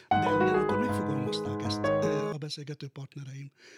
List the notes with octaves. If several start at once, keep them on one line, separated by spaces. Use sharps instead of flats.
G#2 F#5
D#3 B4
F#4
G#3 G#4
G#2 B4
G#2
D#3
G#3
G#2
G#2
D#3 C#5
G#3